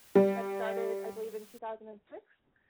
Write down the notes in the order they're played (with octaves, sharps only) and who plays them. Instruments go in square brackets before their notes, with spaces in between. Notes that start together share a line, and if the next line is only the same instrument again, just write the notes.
[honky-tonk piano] G3